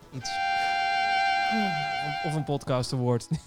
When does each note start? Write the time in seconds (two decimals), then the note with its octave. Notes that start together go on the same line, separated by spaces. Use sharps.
0.27 F5 G5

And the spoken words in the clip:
Iets. Of een, of een podcast award.